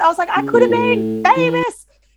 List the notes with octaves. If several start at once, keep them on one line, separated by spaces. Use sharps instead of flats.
C#3
A#2
A2
E3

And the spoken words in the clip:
I was like, I could have been famous.